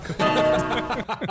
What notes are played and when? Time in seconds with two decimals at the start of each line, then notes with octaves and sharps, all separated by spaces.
0.19 B2 D#3 A3 D#5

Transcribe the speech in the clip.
gemacht.